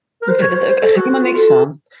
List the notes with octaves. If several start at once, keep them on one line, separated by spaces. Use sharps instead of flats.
A#4
C5
C#5
C5
C5
A4
F#4
F#4
F4
A4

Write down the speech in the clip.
Ik vind het ook echt helemaal niks aan.